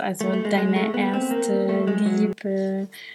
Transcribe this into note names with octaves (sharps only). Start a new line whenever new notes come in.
A3
A3
G#3
G#3
A3
B3
C4
A#3
A3
G#3
F#3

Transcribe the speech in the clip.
Also deine erste Liebe